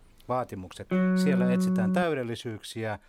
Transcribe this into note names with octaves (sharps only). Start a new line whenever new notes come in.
F#3